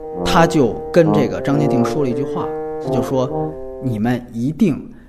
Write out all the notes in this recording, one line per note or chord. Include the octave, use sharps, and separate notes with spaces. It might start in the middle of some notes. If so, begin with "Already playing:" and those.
Already playing: D#3
F2
G#2 D3
A#2
C3
A#2
D3
C3
D3
D3
D#3
C3 F3
D3
C3 D#3